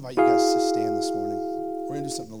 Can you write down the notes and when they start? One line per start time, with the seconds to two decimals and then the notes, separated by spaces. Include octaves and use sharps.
0.17 E4 F#4 G#4 F5